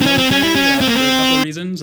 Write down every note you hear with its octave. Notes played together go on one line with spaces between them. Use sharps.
C4
C#4
C4
C#4
E4
C#4
C4
A#3
C4